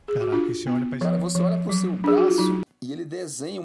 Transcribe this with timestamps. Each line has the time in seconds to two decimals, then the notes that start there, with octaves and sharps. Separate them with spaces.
0.08 G#4
0.21 F#4
0.32 D4 F4
0.67 B3
1.01 F3
1.35 F3
1.69 F#3
2.04 D4 G#4
2.18 F#4
2.28 F4
2.38 F#3 D#4